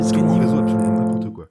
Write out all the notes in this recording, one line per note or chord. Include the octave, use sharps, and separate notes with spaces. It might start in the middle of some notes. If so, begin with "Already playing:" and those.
Already playing: A2 F3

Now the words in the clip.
tout en niveau- réseau absolument n'importe quoi.